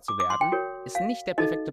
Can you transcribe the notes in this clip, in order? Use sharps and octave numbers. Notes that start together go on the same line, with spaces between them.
D6
D6
C6
G5
F#4 A#4 C#5
F5
D#4 F#4 A4 D#5